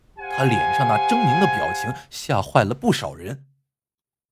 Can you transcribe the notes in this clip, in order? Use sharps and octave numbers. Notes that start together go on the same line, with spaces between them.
G4 C5 F5 F#5 G#5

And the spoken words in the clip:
他脸上那狰狞的表情吓坏了不少人。